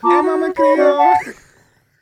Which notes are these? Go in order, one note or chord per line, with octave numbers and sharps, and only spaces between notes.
F4 A5 A#5 D6
F#4
C#5 B5
C#4 F#4 D5
F#5 A5